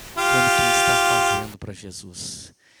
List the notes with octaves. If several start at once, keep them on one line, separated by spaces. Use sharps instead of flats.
F4 G4 F5